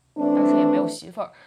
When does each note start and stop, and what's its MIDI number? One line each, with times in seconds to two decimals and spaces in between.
0.17 0.90 52
0.17 0.90 57
0.17 0.90 60
0.17 0.90 62